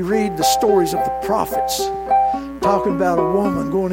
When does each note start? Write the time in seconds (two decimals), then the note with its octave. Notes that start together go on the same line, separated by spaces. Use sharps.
0.12 G4
0.40 C5 E5 G5
0.68 G4
0.95 C5 E5 G5
1.23 G4
1.51 C5 E5 G5
1.79 G4
2.06 C5 E5 G5
2.33 C#4
2.62 F#4 B4 D#5
2.89 C#4
3.17 F#4 B4 D#5
3.45 C#4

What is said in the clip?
read the stories of the prophets, talking about a woman going